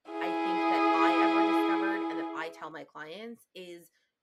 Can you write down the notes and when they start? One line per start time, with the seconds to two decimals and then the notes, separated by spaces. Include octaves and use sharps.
0.11 E4 G#4